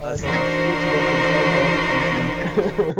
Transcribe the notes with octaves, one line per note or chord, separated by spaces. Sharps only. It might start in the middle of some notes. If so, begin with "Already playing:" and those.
E3 D4 D#4 F#4 A#4 C5